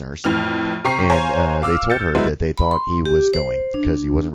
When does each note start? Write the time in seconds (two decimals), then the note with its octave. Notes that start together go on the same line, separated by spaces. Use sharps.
0.24 F2 A2 E3 F6 F7
0.84 C3 G4 A#5 C#6 C7
1.10 C5 C#5 F5 G#5 A#5
1.62 F5 D6 E6 F6
1.90 E6 G6 A6 C#7
2.15 F#2 F#3 G#3 B3 E4
2.58 B5
2.71 C6
3.05 G4
3.33 C5
3.74 D4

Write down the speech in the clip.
nurse, and uh, they told her that they thought he was going because he wasn't